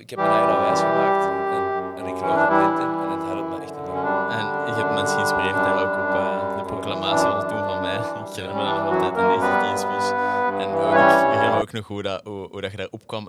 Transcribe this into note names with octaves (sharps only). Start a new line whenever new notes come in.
E3 G3 G4
F#2
E3
G3
F#2
F#2
F#2
F#2
E3 C#4
D4
E3 G3 E4
G3
F#2
F#2
D3
F#2
C#4
G3 D4
D3
F#2
D3
G3
F#2
G3
F#2
G3
F#2
F#2
E3
F#2 D4
F#2
F#2
E3
G3
G3
C#4
E3 D4
F#2 F#3 F#4
F#2 A#3 A#4
G3 B3 B4
G2
G2
G2
G2
E3
B4
G3 C#4 C#5
G2
E3